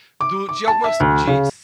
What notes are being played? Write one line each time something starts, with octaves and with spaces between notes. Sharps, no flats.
D6
D6
A5
E5
D2
C#3